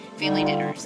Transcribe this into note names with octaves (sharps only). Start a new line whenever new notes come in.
D3 G3 D#4
F4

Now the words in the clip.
family dinners.